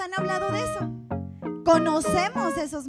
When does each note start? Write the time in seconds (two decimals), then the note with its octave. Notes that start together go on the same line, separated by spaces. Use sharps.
0.17 D#3 F#3 B3 D#4 F#4 D#5
0.49 A#2 G#3 D#4 F#4
0.80 B2 A#3 D#4
1.11 F#2 C#3 F#3 A#3 C#4
1.42 F3 A#3 D#4 G#4
1.73 B2 F#3 B3 F4 G#4 D#5
2.04 F3 G#3 D#4 G#4 D#5
2.35 D#3 A#3 C#4 C#5